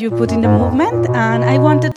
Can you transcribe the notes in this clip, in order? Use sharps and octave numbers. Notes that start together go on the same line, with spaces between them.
A#2
F#2
G#2
F2
A#2
B2
B2